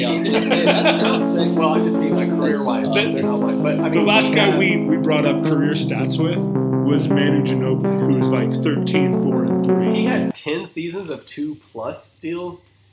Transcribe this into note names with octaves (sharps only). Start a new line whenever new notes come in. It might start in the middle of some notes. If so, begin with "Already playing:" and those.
Already playing: F3 A3 C#4
E4
A3
C#4
F3
E4
A3
C#4
F3
E4
A3
C#4
F3
E4
G#3
C4
D#3
E4
G#3
C4
D#3
E4
G#3
C4
D#3
E4
G#3
C4
D#3
E4
D#3
G3
C3
C3
D#3
G3
C3
C3
D#3
G3
C3
C3
D#3
G3
C3
C3
A3
C4
F#3
F#3
A3
C4
F#3
F#3
A3
C4